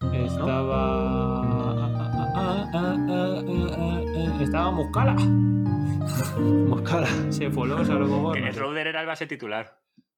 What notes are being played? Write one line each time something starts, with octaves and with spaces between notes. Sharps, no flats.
F2 C3 F3 C4 D#5
D5
D#5
F5
D#5
C2 C3 G3 A#4
A#4
A#2 F3 A#3 D#4
D5
D#5
G5
D2 C3 F3 A#3 G5
A#5
G#5
C3 G3 D4 G#5
A#4
D#2 D#3 A#3 A#4
A#4
A#4
G#5
D#2 D#3 G#3 D4 G#5
A#5
A#2 G3 D4
G2 D3 F3 G#5
D#5
C5
G#2 F3 A#3 D4 A#4
F2 D3 G#3 C4 D#4
G#2 G3 A#3 D4 C5
C5